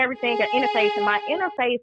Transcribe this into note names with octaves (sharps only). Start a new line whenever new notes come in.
G#4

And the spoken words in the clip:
everything, an interface, and my interface